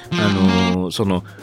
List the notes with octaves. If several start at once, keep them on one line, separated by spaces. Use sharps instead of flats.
F3
G3
A#3